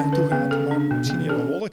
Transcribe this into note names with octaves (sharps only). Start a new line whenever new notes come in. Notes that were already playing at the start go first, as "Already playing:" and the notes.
Already playing: D3 C#4
B4
C#3 B3
A4
D4
B2 B3
C#3 B3
E3
D4 A4
C#4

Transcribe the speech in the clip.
je naartoe gaat, maar misschien eerder een wolk.